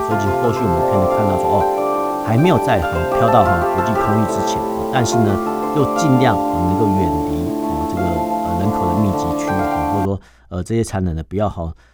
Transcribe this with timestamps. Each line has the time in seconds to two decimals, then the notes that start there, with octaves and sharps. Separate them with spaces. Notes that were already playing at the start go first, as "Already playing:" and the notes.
Already playing: A3 G4
0.11 C3 F4
0.26 C3 F4
0.44 C3 A4
0.56 F3 C5
0.77 C3 D5
0.94 D3 D5
1.10 G3 F5
1.27 D3 G5
1.44 D3 A5
1.60 G3 G5
1.77 D3 D5
1.94 A2 G5
2.11 G3
2.28 A2
2.38 G5
2.44 G3 A5
2.56 G5
2.62 G3
2.69 A5
2.78 G3 F5
2.95 C3 C5
3.11 A3 G4
3.28 A3 A4
3.45 A3 F4
3.61 A3 G4
3.78 C3 A4
3.95 A2 G4
4.12 G3
4.28 A2
4.45 G3
4.62 G3
4.79 A2
4.95 A3 F4
5.12 A3 F4
5.29 A3 G4
5.45 D3 A4
5.62 D3 C5
5.79 A3 D5
5.95 A3 F5
6.13 D3
6.29 D3
6.46 D3
6.63 D3
6.79 A3
6.96 A2
7.13 A3
7.30 A3
7.46 A2
7.63 A3
7.80 A3
7.97 F3 F5
8.13 F3
8.30 F3
8.47 A3
8.63 D3
8.80 A3
8.97 D3
9.13 D3
9.31 D3
9.47 D3 G5
9.59 F5
9.64 D3
9.71 G5
9.81 A3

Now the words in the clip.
所以就后续我们看能看到说哦，还没有在哈飘到哈国际空域之前哈，但是呢又尽量哈能够远离哈这个呃人口的密集区哈，或者说呃这些残忍的不要哈